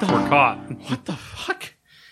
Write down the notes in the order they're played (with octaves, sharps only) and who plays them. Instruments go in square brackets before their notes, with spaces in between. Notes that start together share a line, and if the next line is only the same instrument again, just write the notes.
[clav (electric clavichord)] G1 C2 G2 D4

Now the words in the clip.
the- we're caught. what the fuck?